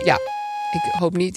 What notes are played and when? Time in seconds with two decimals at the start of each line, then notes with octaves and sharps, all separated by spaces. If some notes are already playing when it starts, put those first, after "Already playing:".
Already playing: C5
0.26 G#5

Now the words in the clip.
Ja. Ik hoop niet.